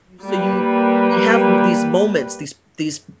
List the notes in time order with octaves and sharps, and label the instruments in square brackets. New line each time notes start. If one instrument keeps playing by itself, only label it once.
[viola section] G3 A#3 G4 B4